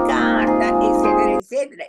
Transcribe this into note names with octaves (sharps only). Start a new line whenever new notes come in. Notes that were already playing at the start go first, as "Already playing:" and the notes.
Already playing: C3 A#3 C4 D#4 F4
G#3
C3 D#4 F4 G#4
G#3
D#5
C3 G#4 C5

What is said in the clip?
cartas, etcétera, etcétera,